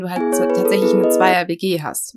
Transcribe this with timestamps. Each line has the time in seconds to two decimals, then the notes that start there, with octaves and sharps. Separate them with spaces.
0.16 B3 E4 G#4 G#5
0.33 C#5
0.50 B4
0.65 A4
0.82 B3 E4 G#4 B4
1.04 D#5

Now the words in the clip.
du halt tatsächlich eine Zweier-WG hast.